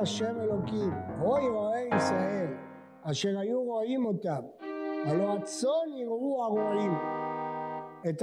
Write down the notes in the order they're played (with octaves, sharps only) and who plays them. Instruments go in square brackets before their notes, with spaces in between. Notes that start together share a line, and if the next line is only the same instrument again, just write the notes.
[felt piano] G#2
F6
G#2
F1
A2
F#2
F#5
A1
G#1
C6
[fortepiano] G2 D#3 C4 D#5 G#5
[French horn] D#4 [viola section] G4
[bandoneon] D#3 B3 D#4 G4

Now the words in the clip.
השם אלוקים, הוי רועי ישראל, אשר היו רועים אותם, הלא הצאן יראו הרועים, את